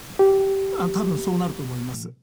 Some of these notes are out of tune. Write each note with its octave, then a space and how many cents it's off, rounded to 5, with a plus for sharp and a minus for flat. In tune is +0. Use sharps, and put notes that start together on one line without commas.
G4 -15